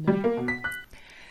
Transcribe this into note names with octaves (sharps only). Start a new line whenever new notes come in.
G3
A#3
B2
B6
F#6